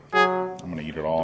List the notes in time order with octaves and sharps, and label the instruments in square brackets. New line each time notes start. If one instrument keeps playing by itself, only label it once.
[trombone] F#3 [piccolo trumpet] G#4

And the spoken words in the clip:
I'm gonna eat it all.